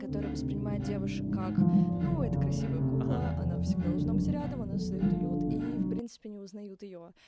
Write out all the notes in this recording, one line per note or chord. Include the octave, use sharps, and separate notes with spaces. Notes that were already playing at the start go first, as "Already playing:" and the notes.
Already playing: C4
D2
D#3
C3
C3
G#1
G2
G2
E3
G#2
G#2
F3
F3
E2
F#1
E2
C#3
A3
C3
C3
A3
E2
E2
F1
F1
F#3
D3
F#1
F#2
B3
B2
B2
B1
G1
F3
D3
D3
B2
D#4
F#3